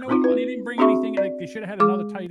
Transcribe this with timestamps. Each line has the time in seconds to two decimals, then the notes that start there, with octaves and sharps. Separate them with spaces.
0.10 C4 D#4 F4
0.22 E4 B4
0.78 C4 D4 F#4 G#4 E5 C#6
1.17 D5
1.80 G#3 G#4 D6